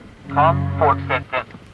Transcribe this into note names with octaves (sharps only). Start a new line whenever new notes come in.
F#2 C#3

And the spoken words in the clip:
kan fortsette.